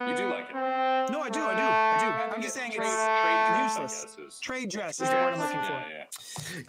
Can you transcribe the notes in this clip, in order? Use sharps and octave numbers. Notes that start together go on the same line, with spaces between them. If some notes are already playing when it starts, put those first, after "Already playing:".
Already playing: B3
C4
A3
A3
C4
D4